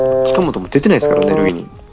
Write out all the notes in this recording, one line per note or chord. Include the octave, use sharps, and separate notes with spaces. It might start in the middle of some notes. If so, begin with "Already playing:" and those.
Already playing: C3
D3
D#3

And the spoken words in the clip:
近本も出てないですからね、塁に。